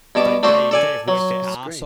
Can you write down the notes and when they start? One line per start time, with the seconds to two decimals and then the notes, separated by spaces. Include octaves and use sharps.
0.15 G2 B2 A5 D6
0.43 A3 D4 F#4 C5
0.71 A4 D5 G#5
1.08 F#3